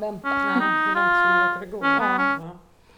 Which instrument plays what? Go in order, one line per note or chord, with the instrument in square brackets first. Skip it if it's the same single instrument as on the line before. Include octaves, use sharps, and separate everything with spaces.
[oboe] C#4
D#4
F4
C#4
B3
C#4